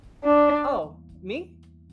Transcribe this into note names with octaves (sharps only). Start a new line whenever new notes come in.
D4